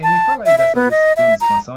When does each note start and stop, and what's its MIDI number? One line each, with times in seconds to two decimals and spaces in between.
0.03 0.34 81
0.46 0.56 76
0.58 0.73 76
0.75 0.89 59
0.91 1.13 75
1.17 1.34 76
1.41 1.58 82